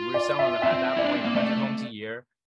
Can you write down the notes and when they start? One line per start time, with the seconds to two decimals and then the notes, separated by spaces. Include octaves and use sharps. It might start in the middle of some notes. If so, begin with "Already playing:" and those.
Already playing: F4
0.14 D5
0.39 E5
0.62 C4 E5
0.96 E4 D5
1.06 D4
1.16 C4
1.25 A#3
1.35 A3 D5